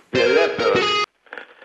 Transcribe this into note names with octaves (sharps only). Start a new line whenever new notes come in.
C5
A#4
G#4
A#4
F#4
G#4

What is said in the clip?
ελεύθερο.